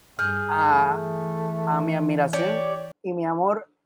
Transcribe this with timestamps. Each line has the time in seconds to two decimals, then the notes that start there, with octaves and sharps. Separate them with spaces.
0.19 G2 G#4 F6 G6
0.70 E3 A3
2.33 G4 C#5 D5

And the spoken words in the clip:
a, mi admiración y mi amor